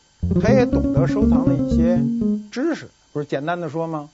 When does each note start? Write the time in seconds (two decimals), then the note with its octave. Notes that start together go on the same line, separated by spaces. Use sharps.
0.23 F2
0.31 G3
0.36 F3
0.43 G3
0.48 C3 G#3
0.60 C4
0.72 C#2 C#4
0.84 C#4
0.97 C#3 C4
1.09 C#4
1.21 C#2 A#3
1.35 C4
1.46 C3 C#4
1.59 C4
1.71 C#2 A#3
1.96 C#3
2.21 G#3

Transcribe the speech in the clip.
他也懂得收藏的一些知识，不是简单的说吗？